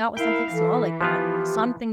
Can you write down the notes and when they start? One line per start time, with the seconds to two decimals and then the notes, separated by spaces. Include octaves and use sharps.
0.17 E4 A#4 F5 G5
0.54 E3 A4
1.01 F3 B3 F4 G4